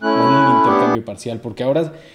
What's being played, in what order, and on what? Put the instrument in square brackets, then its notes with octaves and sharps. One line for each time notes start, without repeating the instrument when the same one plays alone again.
[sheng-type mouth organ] A3 C#4 E4 F#6
B3 D4 G4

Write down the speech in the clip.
O en un intercambio parcial, porque ahora